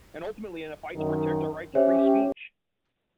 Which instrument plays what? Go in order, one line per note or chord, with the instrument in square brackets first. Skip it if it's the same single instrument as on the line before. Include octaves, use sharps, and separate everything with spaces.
[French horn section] F#2 D#3
[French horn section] C#4 G4 [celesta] C5 C#5 E5